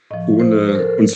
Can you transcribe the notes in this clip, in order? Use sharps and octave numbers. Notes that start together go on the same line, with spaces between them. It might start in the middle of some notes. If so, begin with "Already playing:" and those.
A2 F3 D#5
C5
C5
A#4
A4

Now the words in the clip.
ohne uns